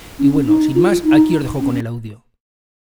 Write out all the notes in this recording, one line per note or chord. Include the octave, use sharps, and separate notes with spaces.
C#4
D#4
F4
D#4
C#4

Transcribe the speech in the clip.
Y bueno, sin más, aquí os dejo con el audio.